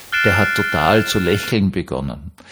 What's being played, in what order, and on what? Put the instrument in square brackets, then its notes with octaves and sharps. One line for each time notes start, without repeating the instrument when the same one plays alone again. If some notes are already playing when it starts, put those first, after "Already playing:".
[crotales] F6 F#6 A6 C7 D7 E7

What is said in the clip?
der hat total zu lächeln begonnen?